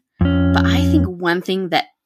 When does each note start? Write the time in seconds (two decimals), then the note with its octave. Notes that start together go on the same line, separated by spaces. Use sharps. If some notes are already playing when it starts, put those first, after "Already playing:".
0.21 F2 C#4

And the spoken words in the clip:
But I think one thing that